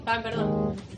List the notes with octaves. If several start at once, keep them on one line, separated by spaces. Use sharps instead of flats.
D#2 D#3 G#3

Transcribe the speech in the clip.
Ah, perdón.